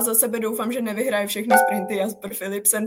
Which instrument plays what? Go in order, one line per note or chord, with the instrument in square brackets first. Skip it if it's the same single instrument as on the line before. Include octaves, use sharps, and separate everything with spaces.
[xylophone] C5 F#5 G5 A5 F#6